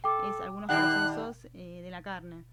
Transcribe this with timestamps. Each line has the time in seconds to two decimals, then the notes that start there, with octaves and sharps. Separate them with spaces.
0.04 A4 G5 D6
0.69 D#3 G3 D4 F#5 G5 F#6